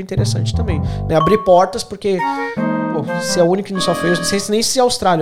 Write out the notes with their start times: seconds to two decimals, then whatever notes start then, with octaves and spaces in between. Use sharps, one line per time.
0.17 A2 C3
0.53 E2 G2
0.66 A1 F2 C3 G3
0.86 G1
1.20 C#6
2.19 C#4 A#5 A#6 C#7
2.36 A#4
2.57 E3 G#3 A#3 D#4 C5
3.07 F3 C5
3.27 G3
3.75 E1 D5 D#5 C#6 G#6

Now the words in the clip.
interessante também. Né? Abrir portas, porque, pô, se é o único que só fez, não sei nem se é Austrália.